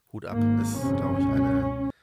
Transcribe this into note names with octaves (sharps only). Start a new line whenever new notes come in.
G#1 G#2 A#3
G1 F2 C3 C#4
C#2 B2